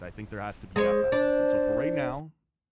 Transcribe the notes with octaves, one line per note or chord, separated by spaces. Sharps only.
G#3 C5 C#5
D4